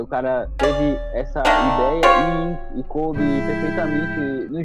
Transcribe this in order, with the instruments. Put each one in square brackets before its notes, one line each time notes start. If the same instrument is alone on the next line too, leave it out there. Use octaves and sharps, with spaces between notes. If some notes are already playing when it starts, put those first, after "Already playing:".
[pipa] C#4 D5
D#3 A3 A#3 D4
F4 G4 C5 C#5
[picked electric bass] A2 F3 G#3 [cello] E4 [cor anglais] G5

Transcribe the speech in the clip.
o cara teve essa ideia e, e coube perfeitamente no